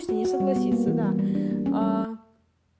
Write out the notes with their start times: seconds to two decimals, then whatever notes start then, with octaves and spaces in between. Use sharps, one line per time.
0.09 F#4
0.25 F#4
0.40 G3
0.56 B3
0.72 A#3
0.88 E3
1.03 G3
1.19 G3
1.35 D4
1.51 A#3
1.66 C#4
1.82 G3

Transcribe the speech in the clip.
с ней не согласиться, да. А,